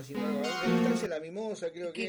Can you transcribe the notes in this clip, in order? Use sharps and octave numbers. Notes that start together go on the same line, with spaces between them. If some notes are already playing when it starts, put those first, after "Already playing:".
G#3 B3 G#4
F#5 C6 C#6 D#6 F6 G6
F3 A3 A#3 F#4